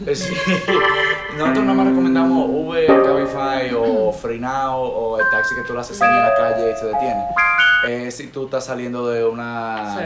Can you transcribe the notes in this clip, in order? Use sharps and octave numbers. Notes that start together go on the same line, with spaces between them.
C#5 C6
G4 A4 D5 B5 C6
C3
C#4 G4 C5 C#5 D#5 A5
C6 G6
F5 D#6 G#6 D7 E7
C#5 E5
F5 G#5
C6 D#6 F6 G#6 C7 D7
F#6 C#7 F7 G7